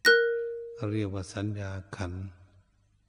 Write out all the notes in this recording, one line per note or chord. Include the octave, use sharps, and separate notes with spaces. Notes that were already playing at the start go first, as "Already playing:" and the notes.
A#4 F#6 A#6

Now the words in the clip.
เรียกว่าสัญญาขัน